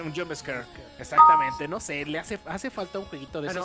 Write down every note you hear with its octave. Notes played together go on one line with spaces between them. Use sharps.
A#5 D#6